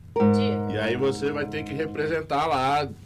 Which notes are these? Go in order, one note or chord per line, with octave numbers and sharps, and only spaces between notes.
G#2 A#4